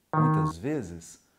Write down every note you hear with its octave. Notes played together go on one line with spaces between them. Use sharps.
D#3